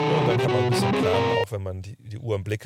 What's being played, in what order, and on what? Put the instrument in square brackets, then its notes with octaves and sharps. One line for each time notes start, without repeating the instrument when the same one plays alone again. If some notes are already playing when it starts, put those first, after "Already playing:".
Already playing: [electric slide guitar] D#3 A4
F#3
B2 F#4
G4
B2 F#4
G3 F#4
G4
C4 G#4
A4
B2 A#4